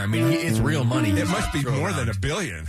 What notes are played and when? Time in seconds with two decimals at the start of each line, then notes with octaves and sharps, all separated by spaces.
0.12 E3 E4 D5
0.48 A2
0.91 D4 D#4
1.25 F5 F#5 B5 C6 D#6 E6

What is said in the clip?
I mean, he, it's real money. it must be more than a billion.